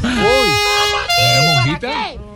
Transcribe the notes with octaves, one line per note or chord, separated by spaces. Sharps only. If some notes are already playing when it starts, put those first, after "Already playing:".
G#4
F5